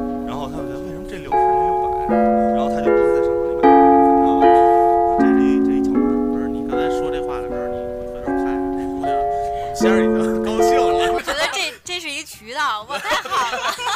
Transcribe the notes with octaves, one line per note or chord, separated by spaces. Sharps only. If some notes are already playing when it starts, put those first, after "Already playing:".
Already playing: B3 D4 G#4 C#5 F5
D4 F#4 C#5
F#4 A4 F5 G#5
A3 F4 B4 D5 F5
F4 G#4 B4
C#4 F4 A4 F5 G#5
F4 A4 F5 G#5
A3 C#4 F#4
B3 D4 G#4
D4 F#4 B4 F#5
B3 F#4 B4 D5 F#5
C#4 F#4 C#5 F5 G#5
G#4 D5 F5
A3 F4 A4 C#5
F4 A4 F5